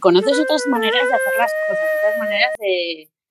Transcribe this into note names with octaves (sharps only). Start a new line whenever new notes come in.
A4
B4
C5
B4
A4
B4
C5
D#5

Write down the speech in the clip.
Conoces otras maneras de hacer las cosas, otras maneras de,